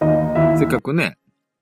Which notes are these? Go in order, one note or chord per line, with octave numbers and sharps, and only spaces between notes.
D#2 D#4 D#5
D#2 E4 E5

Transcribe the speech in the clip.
せっかくね、